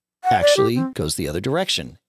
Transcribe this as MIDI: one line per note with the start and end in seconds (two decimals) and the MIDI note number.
0.24 0.40 78
0.41 0.56 74
0.57 0.68 67
0.75 0.86 60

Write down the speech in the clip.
actually goes the other direction.